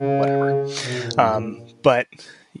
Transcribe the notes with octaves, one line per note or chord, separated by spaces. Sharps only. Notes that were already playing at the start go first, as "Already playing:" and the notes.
Already playing: C#3
B2
A#2
G2
A#2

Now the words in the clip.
whatever. Um, but